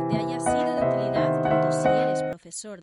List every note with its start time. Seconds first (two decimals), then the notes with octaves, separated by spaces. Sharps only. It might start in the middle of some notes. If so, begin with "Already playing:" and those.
Already playing: C3 E3
0.13 E3
0.46 B3 D#5 F#5
0.78 D#5
0.81 C3 C5 E5
1.16 D#3 C5 E5
1.45 F#5
1.50 D#3 C5 E5
1.85 C4 D#5 F#5